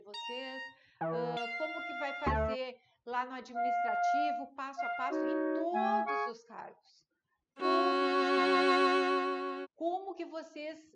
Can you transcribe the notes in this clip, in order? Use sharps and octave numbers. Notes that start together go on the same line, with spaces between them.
A#5
E3
F5
D2 A3
F5
F5
D#4 F#4 C#5 D#5
A3 E5 G#5
G#4 F5 G#5 C#6
C#4 F#4